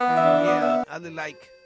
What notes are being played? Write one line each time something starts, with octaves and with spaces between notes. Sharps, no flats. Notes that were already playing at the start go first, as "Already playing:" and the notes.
Already playing: B3
E3
E5
D4
B3 D5
B3 E5